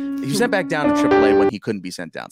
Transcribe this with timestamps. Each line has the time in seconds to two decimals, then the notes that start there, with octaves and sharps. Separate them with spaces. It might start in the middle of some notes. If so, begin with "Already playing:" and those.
Already playing: C#4
0.84 D4
1.11 G4